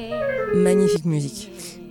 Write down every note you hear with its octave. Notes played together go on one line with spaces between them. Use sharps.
D#5
C#5
C5
A4
G#4